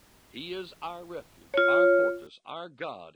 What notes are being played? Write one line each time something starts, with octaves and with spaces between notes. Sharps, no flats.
F4 C#5